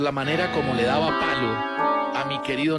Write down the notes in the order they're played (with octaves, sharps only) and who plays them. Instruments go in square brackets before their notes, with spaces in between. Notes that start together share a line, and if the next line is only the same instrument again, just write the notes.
[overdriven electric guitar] A2 B3
[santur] C4 E4 G4 [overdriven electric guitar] C#4
[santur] A3 D4 D#4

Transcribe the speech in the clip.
la manera como le daba palo a mi querido